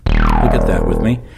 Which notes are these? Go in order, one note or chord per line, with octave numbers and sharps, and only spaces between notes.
D#1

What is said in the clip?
Look at that with me.